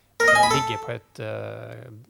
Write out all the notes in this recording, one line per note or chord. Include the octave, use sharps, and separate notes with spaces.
A#4
D#5
G#5
B5
A4